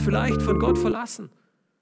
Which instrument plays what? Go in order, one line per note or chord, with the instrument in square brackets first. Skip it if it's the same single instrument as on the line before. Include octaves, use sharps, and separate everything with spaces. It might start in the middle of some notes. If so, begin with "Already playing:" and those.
Already playing: [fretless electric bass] D2 D3 A3
[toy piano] C5
A4
G4
F4